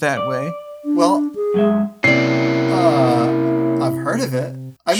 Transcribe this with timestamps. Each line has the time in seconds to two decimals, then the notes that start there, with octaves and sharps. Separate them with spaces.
0.17 D5
0.85 D4
1.35 G#4
1.54 F#2 G#3 E5
2.04 C3 A#3 C#4 E4 D5 C7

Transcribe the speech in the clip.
that way? Well, uh, I've heard of it. I